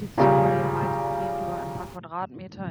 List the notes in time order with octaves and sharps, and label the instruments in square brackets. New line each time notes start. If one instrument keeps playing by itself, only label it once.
[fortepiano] A#2 C#3 G3